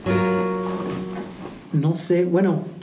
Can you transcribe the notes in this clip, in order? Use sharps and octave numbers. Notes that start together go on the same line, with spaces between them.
F#3 F4 A#4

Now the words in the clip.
no sé, bueno,